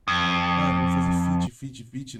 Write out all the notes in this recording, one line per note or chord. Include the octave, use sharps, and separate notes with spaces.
F2